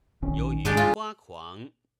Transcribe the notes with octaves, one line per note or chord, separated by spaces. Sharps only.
A#1 D#3 C#4
G#2 G#3 D4 G4
F4